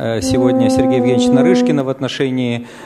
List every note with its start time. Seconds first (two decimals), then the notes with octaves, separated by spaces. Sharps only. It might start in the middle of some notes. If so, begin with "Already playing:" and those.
0.22 C4
0.98 B3